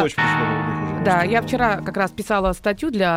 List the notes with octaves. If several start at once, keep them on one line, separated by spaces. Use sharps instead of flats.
D#2 D#3 G#3 F#4 A4 A#5